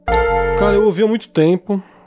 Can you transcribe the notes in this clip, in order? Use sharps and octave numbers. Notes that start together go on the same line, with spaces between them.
A#1 A4 A#4 F5
F#1